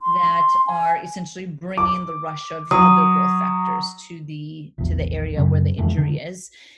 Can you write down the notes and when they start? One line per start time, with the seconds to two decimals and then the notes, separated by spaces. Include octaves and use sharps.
0.02 C6
0.67 G#5
1.77 D6
2.71 F#3 D#6
4.78 A#1 E2
5.37 F#2 C#3
5.78 F2 E3 G#3 A3
5.97 D3